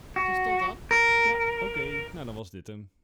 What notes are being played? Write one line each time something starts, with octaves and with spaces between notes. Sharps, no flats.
F#4
A#4